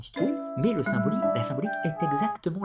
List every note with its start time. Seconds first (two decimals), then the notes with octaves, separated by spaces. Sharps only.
0.16 C#4 E4 B4 D5
0.86 G3 G#3 E4
1.22 D4 E5
1.65 G5
1.98 G#4